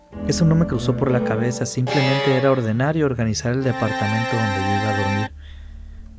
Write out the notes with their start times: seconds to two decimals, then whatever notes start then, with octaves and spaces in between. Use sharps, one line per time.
0.12 E2 G#3 D4
0.74 B2 A3 D5
1.09 C3 G3 A3 B4
1.87 C#3 G3
3.56 C4 G5 A5 A#6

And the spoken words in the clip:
eso no me cruzó por la cabeza, simplemente era ordenar y organizar el departamento donde yo iba a dormir.